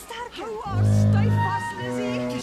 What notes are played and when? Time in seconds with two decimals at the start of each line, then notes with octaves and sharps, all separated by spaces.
0.70 G#1
1.33 A#5
1.78 B2